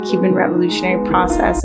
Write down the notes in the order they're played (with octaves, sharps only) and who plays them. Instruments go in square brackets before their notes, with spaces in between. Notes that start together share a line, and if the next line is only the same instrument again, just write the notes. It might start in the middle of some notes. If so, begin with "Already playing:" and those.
Already playing: [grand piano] G#3 [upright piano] F#4
[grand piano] B3
D#3
D#4
G#3
B3
D#3
[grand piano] D#4 [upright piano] F4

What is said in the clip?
cuban revolutionary process